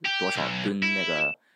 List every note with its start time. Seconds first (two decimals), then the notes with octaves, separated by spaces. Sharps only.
0.06 G4
0.36 B1
0.83 E4